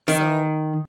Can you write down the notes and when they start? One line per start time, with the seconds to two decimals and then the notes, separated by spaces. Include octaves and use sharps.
0.08 D#3